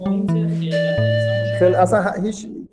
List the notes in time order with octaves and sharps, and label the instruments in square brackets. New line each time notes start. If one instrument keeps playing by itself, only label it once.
[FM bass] G3
E3
[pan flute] D5
[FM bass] A2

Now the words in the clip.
خل... اصلا هیچ